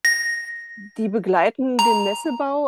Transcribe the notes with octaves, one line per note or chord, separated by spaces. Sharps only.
A#6
A#5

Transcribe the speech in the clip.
Die begleiten den Messebau.